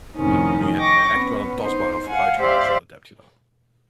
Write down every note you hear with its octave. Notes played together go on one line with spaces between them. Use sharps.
F2 A2 C3 D#3 C#4 D#4
D#5 G5 C#6 D6 A#6
B3 C#4 B4
D#4 C5
F5 F#5 G#5
G4 C5 D5 E5 F5